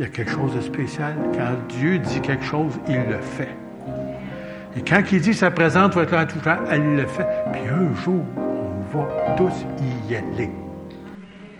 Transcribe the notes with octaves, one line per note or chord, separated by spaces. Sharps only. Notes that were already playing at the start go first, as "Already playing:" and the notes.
Already playing: C3 D#3
C3 D#3 A#3
A#2 F3 C4 D#4
C2 A#2 G3 C4
D#5
C2 C3 G3 A#3 D#4 C5
F5
C2 C3 G3 D#5
C5
F2 C3 D#3
G2 G3 D#4
A#2 A#3 D#4 C5
C5
D#5
C3 G3 C4 F5
A#2 G3 C4 D#4
A#4
C5
D#5
F5
C2 C3 D#3 G5
F2 D#3 G3